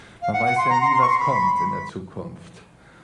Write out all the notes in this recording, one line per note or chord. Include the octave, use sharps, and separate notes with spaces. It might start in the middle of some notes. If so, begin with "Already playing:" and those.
F5
F#5
F#5
C6
A#5
C6
C6
C#6
C6
B5